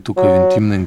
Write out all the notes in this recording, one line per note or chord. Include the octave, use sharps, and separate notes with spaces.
F#3